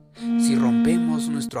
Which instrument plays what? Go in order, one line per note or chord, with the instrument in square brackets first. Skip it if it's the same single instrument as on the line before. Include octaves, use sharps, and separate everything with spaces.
[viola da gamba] A#3